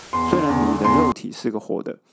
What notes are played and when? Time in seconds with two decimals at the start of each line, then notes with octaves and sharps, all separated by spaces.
0.13 E2 C6
0.31 D3
0.49 E2
0.67 D3
0.84 E2 C6